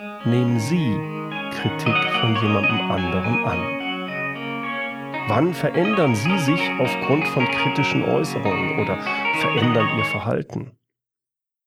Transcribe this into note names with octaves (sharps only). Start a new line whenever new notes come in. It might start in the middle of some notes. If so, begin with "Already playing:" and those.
Already playing: G#3
C#4
D#3
D#3
G#3
C#4 G#5
D#3 F#5
F#3 D#5
F#5
D#5
A#3 F#5
C#5
C#4 D#5
D#5
F#3 F#5
F#3 G#5
A#3 G#5
C#4 D#5
F#3 F#5
C#3 D#5
A#3
C#4 C#5
C#3
D#4
C#3 F#4
A#3
C#4
D#5
C#5
C#3 A#4
G#4
C#4 A#4
C#5
F#3 A#4
G#4
A#3 D#4
F#4
C#3
G#4
C#4 A#4
G#4
A#4
F#3
A#3
C#3
D#4
D#3 F#4
G#3 D#4
C#4 F#4
A#4
D#3
C#5
F#5
D#3 D#5
D#5
C#5
G#3
C#5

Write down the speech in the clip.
nehmen Sie Kritik von jemandem anderen an? Wann verändern Sie sich aufgrund von kritischen Äußerungen oder verändern Ihr Verhalten?